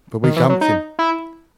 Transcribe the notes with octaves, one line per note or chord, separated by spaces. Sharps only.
D#3
E3
F#3
D#4
E4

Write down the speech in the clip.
But we dumped him.